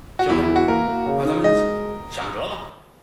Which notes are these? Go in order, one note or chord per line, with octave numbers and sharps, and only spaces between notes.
F#4
E2 E4
E4
E3
F#4
A#3 A#4
A#3
C#3
D#4
G#3 D#5